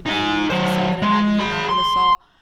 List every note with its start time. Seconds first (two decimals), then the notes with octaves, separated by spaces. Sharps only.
0.06 D#4 G#5
0.50 F#3 C5
1.02 G#3
1.39 G#4 B5
1.69 C6